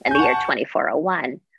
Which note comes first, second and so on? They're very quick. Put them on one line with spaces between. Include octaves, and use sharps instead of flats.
G#5 G6 C#6 F#5 A5